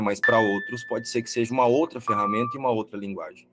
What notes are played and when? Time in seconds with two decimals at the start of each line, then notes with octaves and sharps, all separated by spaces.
0.24 A6
2.08 D6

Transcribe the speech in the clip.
Mas para outros pode ser que seja uma outra ferramenta e uma outra linguagem.